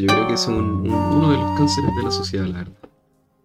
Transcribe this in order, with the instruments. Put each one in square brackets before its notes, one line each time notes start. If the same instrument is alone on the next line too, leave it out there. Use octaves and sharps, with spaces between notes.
[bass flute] F#3 [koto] D5 G5
[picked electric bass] F#2 [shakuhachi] C#6
[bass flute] D4 [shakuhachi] A#5
[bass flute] G4